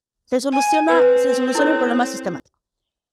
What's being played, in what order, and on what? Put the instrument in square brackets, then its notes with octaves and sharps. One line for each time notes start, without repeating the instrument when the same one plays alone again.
[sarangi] G#5
[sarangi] C4 [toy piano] B4 G#5
[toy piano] E4 A4 C#5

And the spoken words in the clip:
se soluciona, se soluciona el problema sistemático.